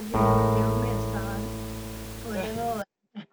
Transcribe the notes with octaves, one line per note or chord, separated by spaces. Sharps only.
A1 A2 G#3 A#4